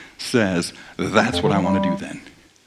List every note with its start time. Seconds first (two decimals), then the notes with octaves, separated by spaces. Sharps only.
1.32 F2
1.43 D3
1.53 F3
1.64 G3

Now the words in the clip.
says, That's what I want to do then.